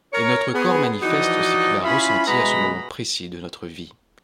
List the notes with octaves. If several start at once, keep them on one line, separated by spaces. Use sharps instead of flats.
A#4 C#5
B3 G#4
E3 F3 D#4 F#4 D5 D#5
C#4 E4 F4 E5 B5
B2 G#3 B3 A#5 B5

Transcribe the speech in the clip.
et notre corps manifeste ce qu'il a ressenti à ce moment précis de notre vie.